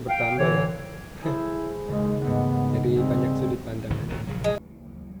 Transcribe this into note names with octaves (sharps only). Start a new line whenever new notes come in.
F5 G5
C2 D3 E3 C#5
E4 G#4 A4 C5
D#2 C#3 G#3
G#2 A3 B3 F#5
C2 G#3 C4
G#1 D2 C#3
G#1 D#2 D#3
A#1 C#3 F#3
G#3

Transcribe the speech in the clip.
bertambah ya. Jadi banyak sudut pandang aja.